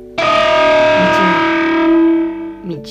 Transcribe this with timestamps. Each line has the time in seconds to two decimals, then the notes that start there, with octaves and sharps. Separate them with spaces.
0.18 E4 D#5